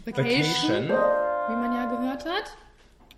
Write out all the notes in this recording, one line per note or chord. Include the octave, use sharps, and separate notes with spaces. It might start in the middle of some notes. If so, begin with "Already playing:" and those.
B3
D4 F4 C5 D#5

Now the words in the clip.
Vacation, Vacation. Wie man ja gehört hat.